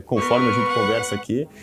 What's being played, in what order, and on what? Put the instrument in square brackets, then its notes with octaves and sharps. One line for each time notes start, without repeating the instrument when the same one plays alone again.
[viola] B3 A#4 [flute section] B4 [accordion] C#6
[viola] F#5